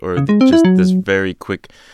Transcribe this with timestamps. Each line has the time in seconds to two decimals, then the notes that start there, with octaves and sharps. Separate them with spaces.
0.17 C#3
0.29 G#3
0.41 C4
0.53 E4
0.65 F#3